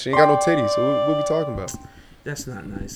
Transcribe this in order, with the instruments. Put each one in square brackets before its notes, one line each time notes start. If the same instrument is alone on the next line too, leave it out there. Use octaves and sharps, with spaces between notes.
[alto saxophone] D5 [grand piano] G5 C6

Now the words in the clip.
She ain't got no titties. So what, what we talking about? That's not nice.